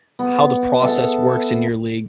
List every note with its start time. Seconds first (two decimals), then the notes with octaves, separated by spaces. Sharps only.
0.19 B3
0.82 A4 E5